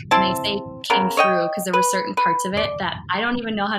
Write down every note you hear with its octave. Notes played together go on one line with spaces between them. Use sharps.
C4 E4 A5
C#3 B3 A#4
C#5 D#5 G5
B4
B4
D5